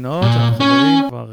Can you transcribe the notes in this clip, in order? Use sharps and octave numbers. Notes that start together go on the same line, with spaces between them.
A#2
C#4